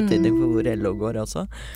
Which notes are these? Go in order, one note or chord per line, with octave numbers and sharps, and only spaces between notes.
E4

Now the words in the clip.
betydning for hvor LO går også.